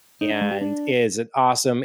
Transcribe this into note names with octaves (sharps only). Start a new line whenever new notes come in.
D#4
D4
G#3
G4
D4